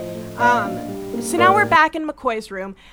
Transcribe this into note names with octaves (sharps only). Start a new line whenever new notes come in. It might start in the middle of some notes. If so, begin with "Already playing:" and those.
Already playing: A2 F3 C5 D#5
A3
A#2 D5 F5
D4
G3
A#3
A2 A#4 D5